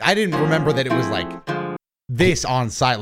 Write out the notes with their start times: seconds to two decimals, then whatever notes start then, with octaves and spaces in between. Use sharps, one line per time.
0.32 G#2 F3 A#3 C#4
0.90 F3 A3 C4 E4 G#4
1.47 G2 D3 F3 G#3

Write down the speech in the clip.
I didn't remember that it was like this on site.